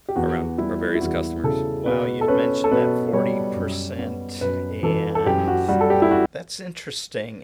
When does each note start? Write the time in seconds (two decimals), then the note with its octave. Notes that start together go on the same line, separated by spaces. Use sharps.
0.09 G4
0.16 E2 F#4
0.58 G3 E4
0.95 E4
1.01 E2 F#4
1.43 C#3 A4
1.86 B2 B4
2.21 A4
2.28 C#4 B4
2.64 A4
2.71 B2 B4
3.13 G3 C#5
3.55 F#2
3.98 B3
4.41 F#2 B4
4.83 E3 A4
5.15 A4
5.26 F#2 G4
5.47 F#4
5.68 G3 F#4
5.81 A4
5.90 G4
6.02 E4
6.11 F#4